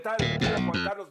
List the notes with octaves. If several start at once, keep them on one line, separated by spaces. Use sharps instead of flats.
D1 A#2
D#1 G#1 F2 A2
B1
F2